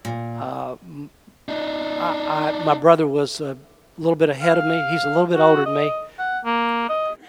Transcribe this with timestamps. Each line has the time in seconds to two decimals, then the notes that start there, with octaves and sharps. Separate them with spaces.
0.05 A#2
1.49 D4 D#4
4.42 F5
5.34 F#4
5.66 D#5
6.19 F#5
6.45 A#3
6.89 D#5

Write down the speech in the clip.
Uh, I, I, my brother was a little bit ahead of me. He's a little bit older than me